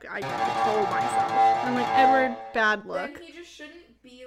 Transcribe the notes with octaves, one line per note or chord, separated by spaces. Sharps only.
C3
A#2
A2
A#2
A2
A#2
A2
A#2
A2
A#2
A2
A#2
A2
A#2
C3
A#2
A2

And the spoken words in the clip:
I can control myself and i'm like edward bad luck Then he just shouldn't be